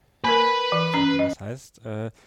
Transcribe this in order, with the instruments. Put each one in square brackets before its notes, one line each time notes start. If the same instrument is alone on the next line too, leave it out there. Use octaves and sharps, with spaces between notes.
[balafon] A#3 A#4 [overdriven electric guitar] B4 B5
[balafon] E3
C#4 A#5
D#5